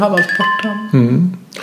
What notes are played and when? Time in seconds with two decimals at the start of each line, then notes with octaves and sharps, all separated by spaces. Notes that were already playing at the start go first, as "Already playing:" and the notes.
0.17 A6
0.29 G#6
0.41 C6